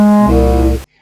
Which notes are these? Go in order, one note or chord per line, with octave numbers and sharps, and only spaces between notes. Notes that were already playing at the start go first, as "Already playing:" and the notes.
Already playing: G#3
C2